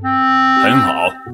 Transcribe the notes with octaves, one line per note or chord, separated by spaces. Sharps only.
C4